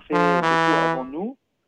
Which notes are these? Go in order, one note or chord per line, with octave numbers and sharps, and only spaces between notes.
F3
E3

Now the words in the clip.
fait beaucoup avant nous,